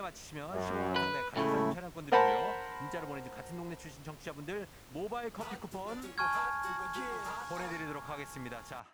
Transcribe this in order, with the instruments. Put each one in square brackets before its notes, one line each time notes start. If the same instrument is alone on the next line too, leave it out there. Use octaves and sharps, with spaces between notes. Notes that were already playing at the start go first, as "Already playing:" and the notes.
[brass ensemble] F#2
[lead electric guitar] B4
[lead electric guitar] A2 C#3 [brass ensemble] G#3 A4 [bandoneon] A3 E4
[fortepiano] A#4 C5 F#5 A5 B5
[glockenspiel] G#5 A5 C#6 F6 G#6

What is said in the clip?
맞히시면 15만 원 상당의 가족 사진 촬영권 드리고요. 문자를 보내준 같은 동네 출신 청취자분들 모바일 커피 쿠폰 보내드리도록 하겠습니다. 자,